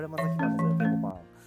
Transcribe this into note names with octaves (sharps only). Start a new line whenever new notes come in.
E3 C#5 E5
A3 C#4
E3
A3 C#4